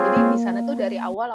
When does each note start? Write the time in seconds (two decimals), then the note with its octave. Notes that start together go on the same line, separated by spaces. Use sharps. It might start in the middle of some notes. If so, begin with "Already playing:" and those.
Already playing: C4 F4 G#4 C#5
0.16 A#3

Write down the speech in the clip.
jadi di sana tuh dari awal